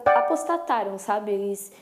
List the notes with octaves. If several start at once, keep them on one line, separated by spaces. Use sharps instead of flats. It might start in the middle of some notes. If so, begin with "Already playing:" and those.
D5 F#5 G5